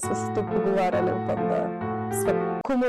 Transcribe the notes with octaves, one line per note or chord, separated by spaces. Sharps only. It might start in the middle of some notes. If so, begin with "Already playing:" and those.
A2 F#4
F3 A3
A2 F#4
F3 A3 F4
A2 F#4
G4
F3 A3
F#4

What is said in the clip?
smo se to pogovarjali, upam, da smo komu